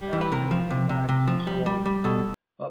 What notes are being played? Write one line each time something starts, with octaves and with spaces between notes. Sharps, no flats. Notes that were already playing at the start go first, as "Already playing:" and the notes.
Already playing: G3
E3
B4
C3 A#4
F3
C3
C3
C3
F3
G3
G3
G3
B2 A4